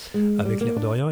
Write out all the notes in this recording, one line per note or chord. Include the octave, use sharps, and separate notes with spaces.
G#3
G3
A#3
D4